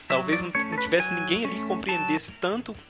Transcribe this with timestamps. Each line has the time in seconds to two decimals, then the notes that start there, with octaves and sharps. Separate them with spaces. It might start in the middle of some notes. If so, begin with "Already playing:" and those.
0.10 F#3 E5
0.33 D5
0.55 A3 C#4 C#5
0.72 A4
0.78 B4
1.00 F#3 G#5
1.45 A3 C#4
1.89 F#3 A5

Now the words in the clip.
Talvez não, não tivesse ninguém ali que compreendesse tanto